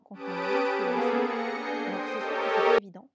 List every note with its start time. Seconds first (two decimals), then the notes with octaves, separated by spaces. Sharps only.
0.13 C#4 G4 B4 A5 D#6 D7
0.74 A#3 B3 G#4 A4
1.19 A#6 C#7
1.52 D4 G#5 G6 C7
1.82 C5 G5 D#6
2.14 G4 A4 A#4 C#5 D#5